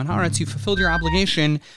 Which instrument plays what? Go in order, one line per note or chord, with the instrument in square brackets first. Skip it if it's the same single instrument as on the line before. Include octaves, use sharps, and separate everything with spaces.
[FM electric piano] G#2 C#3
[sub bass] G#1 [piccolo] G6
[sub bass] C#2 [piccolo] A#5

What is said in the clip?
and haaretz. You fulfilled your obligation